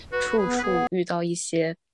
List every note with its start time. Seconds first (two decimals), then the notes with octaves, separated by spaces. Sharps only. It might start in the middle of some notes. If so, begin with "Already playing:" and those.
0.12 F#4 B4
0.30 B4
0.38 G#4
0.46 B3
0.58 B4
0.63 B3 G#4